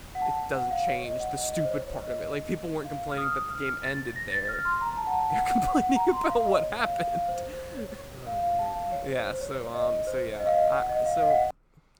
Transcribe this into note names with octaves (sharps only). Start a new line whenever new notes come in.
F#5
A5
F#5
F5
C#5
D#5
F#5
D#5
D#5
C5
C#5
C#5
D#5
F5
F6
D#6
F6
A6
A#6
A#6
A6
F6
C6
A#5
A#5
A5
F#5
A5
F#5
F#5
F#5
F#5
A#5
C6
F5
D#5
C#5
F5
F5
F5
C5
C5
C#5
F5
F5
A5
F5
C#5
C5
C5
C#5
D#5
C5
D#5
F5
D#5
F#5
D#5
F5
F5
D#5
F#5